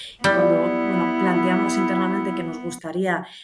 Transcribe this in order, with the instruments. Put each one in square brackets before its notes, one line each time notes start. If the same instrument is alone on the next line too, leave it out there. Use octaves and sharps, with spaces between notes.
[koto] G3 [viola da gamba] B3 [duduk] E4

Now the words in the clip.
y cuando bueno, planteamos internamente que nos gustaría